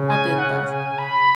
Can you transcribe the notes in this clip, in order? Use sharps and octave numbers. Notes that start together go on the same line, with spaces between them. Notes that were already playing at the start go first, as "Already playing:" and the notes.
Already playing: C#3
G#5
F#5
G#5
B5